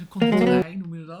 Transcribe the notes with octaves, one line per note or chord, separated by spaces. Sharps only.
A#3
F#3 G#3
A#3
B3